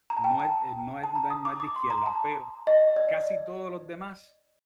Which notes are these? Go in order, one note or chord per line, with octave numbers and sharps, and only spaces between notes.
A#5
A5
G5
A5
A5
A#5
D#6
D6
D6
C6
A#5
A5
D#5
D5